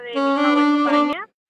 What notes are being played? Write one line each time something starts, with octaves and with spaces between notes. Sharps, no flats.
C#4
D4
D4
D4
C#4
D4